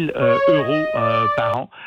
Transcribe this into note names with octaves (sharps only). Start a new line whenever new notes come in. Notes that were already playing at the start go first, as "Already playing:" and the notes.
C#5
D#5
D5